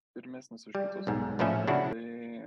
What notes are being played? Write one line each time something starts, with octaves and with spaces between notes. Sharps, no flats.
G3
B1 G#2
A#1 A2 F3 A3 C#4 E5
C#3 D4 E4 F#4